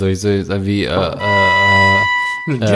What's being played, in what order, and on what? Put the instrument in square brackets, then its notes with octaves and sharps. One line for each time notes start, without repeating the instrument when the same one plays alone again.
[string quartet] B5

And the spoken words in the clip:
Soll ich so so wie äh, äh, Die Ähm.